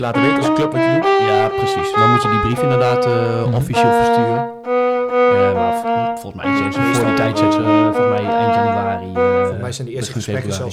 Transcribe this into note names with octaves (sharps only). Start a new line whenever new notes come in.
C#4
D#4
E4
G4
G4
G#4
G#4
B3
A#3
B3
B3
A#3
A#3
C#4
C#4
C#4
D#4
D#4
B3
A#3
B3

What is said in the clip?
laten weten als Ja. club wat je doet. Ja, precies. Dan moet je die brief inderdaad eh, Mhm. officieel versturen. Eh, maar volgens mij zijn ze Meestal, voor die tijd, zijn ze, eh, volgens mij eind januari. eh, Volgens mij zijn de eerste gesprekken februari.